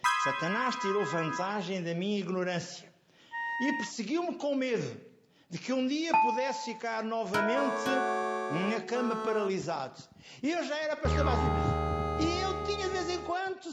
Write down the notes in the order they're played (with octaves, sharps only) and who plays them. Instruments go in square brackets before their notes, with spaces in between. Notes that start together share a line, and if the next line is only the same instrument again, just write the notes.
[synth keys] B5 C6 D#6 E6 G6 G#6
[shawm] A#5
[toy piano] A5
[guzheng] E4 A#4 F#5
[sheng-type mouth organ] A3 C#5 D6
[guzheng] F#4
[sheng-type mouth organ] A3 E5
[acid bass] D#2 [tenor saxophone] G#4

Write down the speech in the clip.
Satanás tirou vantagem da minha ignorância e perseguiu-me com medo de que um dia pudesse ficar novamente na cama paralisado. Eu já era pastor básico. E eu tinha de vez em quando